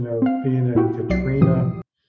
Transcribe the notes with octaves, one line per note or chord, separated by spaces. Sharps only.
C4 F5
A#2 E4 F#4 G4
C2 F#3 D5 C7
A2 E3 F3 G4 D#6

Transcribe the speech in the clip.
know, being in Katrina,